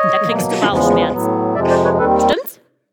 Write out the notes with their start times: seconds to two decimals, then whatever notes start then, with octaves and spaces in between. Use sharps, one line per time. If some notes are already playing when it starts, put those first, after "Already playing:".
Already playing: C#5 D#5
0.25 B2 F#3 A#3
0.68 E2 C#3 F3 G#3 B3
1.12 A2 F#3 B3
1.55 F2 C3 F3 G#3 D5 E5
1.70 C5 D5
1.84 B4 C#5
1.99 D#2 D#3 G3 C4 A4 B4